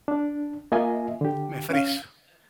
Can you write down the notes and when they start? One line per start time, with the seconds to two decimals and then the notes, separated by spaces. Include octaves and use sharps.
0.08 D4
0.72 A#3 F4 D#5 E5 G#5
1.21 D3 G4
1.70 C#4 F5